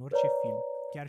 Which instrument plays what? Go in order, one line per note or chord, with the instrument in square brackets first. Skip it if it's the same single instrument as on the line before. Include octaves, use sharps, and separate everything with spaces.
[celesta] A#4 B4 C#5 D5 A#5